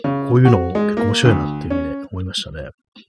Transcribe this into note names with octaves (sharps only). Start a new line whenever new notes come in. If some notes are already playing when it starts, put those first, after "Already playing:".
C#3
F#4
G#3
A#3
D2
C#4